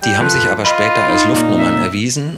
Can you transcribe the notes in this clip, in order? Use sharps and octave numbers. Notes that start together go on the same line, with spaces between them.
G3 G5
F3 A4 B4
F4 B4 D#5
D#4
A#2 A#3
E5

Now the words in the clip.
Die haben sich aber später als Luftnummern erwiesen.